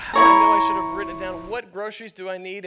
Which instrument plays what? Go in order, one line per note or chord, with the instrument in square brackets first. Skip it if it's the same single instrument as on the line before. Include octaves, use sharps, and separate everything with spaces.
[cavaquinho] E4 C#5 A#5